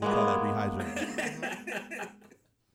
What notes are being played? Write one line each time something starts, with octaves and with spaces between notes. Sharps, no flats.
G#3 A#3 B3